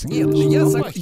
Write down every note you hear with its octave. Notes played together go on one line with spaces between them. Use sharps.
D3 D#4 G4